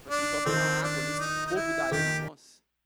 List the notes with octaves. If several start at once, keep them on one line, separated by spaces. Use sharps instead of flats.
D4
D#3 C4
D4
D#4
D#4
E4
D#3 G4